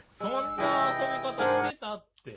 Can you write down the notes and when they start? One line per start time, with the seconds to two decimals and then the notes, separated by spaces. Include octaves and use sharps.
0.20 G#3 E6
0.58 C3 E3 G#3 D#5 G5
1.39 G#2 D4 A#4 C5 F#5 G#5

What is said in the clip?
そんな遊び方してたって。